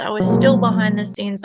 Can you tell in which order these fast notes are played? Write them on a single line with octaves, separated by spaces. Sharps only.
F#3 B2 G#3 A#3